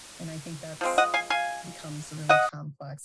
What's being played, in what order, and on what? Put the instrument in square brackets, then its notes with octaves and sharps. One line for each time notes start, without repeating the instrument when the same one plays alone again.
[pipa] F3 G#3 C4
D#5 F#5
F5 G#5
F5 G#5
D#5 F#5